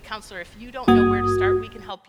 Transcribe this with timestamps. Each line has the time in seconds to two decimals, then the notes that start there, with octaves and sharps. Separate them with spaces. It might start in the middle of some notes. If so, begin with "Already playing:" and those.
0.88 G#1 G2 A#3 F#4 D#6 G#6